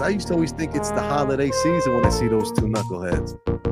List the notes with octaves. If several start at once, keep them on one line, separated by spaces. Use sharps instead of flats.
G#3
C5
A4